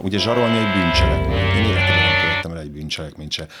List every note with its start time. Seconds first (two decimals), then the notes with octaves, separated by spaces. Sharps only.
0.14 F#2 F3 E4
0.91 F#1 C2 F2
1.27 F#2 A#2
1.73 F#3 D4